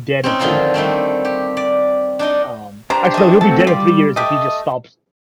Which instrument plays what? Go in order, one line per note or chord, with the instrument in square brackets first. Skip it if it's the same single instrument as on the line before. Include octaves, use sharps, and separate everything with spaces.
[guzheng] C4 C#4 D#4
D3 D#3 F3 D#4 F4 A4
D#3 G3 A3 C4
G4
D5
D4 D#4 D#5
[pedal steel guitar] D4 G4 C5 [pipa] A#5
[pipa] A3 D#5
[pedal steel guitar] A3 C4 F#4 [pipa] A5
[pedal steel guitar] G3 D5 [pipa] F4 G4
[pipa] A3 G4 [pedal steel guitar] D#5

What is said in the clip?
dead in three years. Um, actually, no, he'll be dead in three years if he just stops